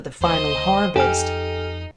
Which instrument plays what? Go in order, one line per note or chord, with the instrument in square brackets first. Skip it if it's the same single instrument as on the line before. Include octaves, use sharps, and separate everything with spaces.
[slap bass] D2 [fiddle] C5 D#5
[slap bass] F2 [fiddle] D#4 [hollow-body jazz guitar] G4 [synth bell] A4 G#5 F6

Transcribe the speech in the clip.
the final harvest.